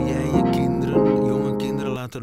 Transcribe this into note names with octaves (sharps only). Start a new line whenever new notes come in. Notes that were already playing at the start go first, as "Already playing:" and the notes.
Already playing: D#2 D#3 C4
C2 C3 F3 A#3 F4
C3 G#3 D#4 G#4 C5